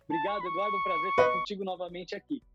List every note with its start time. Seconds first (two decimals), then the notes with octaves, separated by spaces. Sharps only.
0.11 A5
0.28 C#6
0.40 B5
0.46 C#6
1.18 B4 D#5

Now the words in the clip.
Obrigado, Eduardo. Um prazer estar contigo novamente aqui.